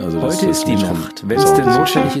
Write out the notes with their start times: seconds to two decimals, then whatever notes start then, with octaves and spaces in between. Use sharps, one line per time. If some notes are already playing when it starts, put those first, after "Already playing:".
Already playing: C4
0.16 D#4
1.36 G4
1.66 F#4
1.97 C4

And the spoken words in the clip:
Also das, Heute das ist die Nacht, wenn es denn notwendig schief.